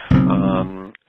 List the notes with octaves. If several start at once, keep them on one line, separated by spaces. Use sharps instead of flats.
F#1 B1 C#3 C4